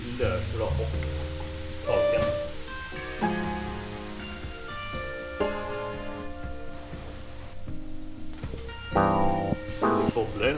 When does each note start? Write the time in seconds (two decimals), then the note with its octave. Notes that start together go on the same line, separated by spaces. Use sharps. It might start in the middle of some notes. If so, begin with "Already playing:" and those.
0.22 D#2 G#2 A#3
0.69 D#2 C#3
1.88 D5
3.21 G#2 F3 G#5 G#6
5.40 G#3 D4 G#4 C6 F7
8.95 G2 E3 B3 G4
9.82 G#3 A3 B3 E4 G4 G#4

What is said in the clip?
løser da opp kalken. Så det bobler,